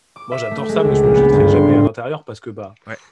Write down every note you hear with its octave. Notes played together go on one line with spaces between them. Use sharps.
D6
E5
A3
G#3
C#2
A#1
B3
G1
C6
A2